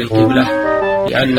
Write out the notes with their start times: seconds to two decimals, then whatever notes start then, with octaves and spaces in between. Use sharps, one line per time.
0.09 A2
0.27 C4
0.44 D#4 C#5
0.63 G3 D#5
0.80 G3 A5